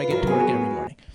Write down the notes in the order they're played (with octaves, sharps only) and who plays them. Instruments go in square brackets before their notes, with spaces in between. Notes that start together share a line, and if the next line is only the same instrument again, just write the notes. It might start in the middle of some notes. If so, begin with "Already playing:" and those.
Already playing: [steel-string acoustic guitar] F4 [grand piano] B4
[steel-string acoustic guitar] F#3 [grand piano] A#4
[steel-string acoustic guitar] B3 [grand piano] G#4
[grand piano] F#4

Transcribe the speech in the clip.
I get to work every morning,